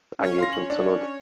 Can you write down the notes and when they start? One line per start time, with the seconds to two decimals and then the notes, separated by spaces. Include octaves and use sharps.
0.19 C#4 C#5
0.38 F5 C6 A#6
0.53 F#7
0.70 D4